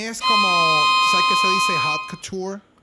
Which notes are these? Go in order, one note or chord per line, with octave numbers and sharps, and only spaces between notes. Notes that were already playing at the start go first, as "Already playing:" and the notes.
C6 D#6